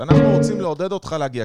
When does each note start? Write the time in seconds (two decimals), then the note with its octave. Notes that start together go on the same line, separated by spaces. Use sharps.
0.11 D3
0.14 C#4
0.17 A#3